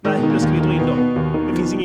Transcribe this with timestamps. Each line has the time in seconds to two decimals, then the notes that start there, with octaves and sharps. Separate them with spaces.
0.05 D#3 G#3
0.18 B2
0.23 D#3
0.30 A#2
0.42 D#2
0.61 D#3
0.79 B2 B3
0.97 B3
1.16 D#2
1.34 D#3
1.53 F3